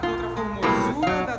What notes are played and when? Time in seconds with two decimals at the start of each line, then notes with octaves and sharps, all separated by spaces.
0.03 F4
0.37 G#3
0.63 A2 C3 F#3 G3 A#3 B3
1.03 F#3 F5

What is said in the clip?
contra a formosura da